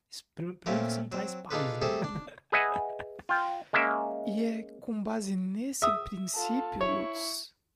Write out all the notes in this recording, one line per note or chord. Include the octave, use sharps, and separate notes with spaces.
A#2 A3 C4 C#4 F4 A#4
F#3 C4
D4 D#4 F4 G#4 A4 B4
G3 A3 C4 G#4 A4 C5
D4
G#4 B4 D#5 E5 F#5 G#5
F4 G5
G#3 A#3 C#4 E5
E5 D#6
F4 A4
E4 C#5 C#6